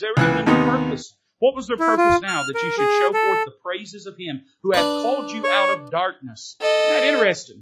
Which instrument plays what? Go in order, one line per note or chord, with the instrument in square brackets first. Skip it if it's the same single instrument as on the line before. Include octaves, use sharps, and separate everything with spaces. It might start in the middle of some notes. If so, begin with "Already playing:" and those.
[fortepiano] C#2 E3 F#6
D#2 C3 B3 D#4
[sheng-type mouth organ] E4
F4
F6
A#4
G#4
A4
[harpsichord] D4 B4
[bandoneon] C#5 C#6
[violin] A4 D#5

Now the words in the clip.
They were given a new purpose. What was their purpose now? That you should show forth the praises of Him who hath called you out of darkness. Isn't that interesting?